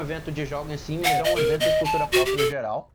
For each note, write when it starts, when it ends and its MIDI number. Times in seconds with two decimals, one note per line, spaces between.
1.04 1.20 78
1.24 1.34 75
1.36 1.55 70
1.60 1.81 75
1.85 2.05 81
2.12 2.24 66
2.26 2.37 67
2.37 2.47 69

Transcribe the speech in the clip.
evento de jogos em si, mas É, é, um tem- evento de cultura pop no geral.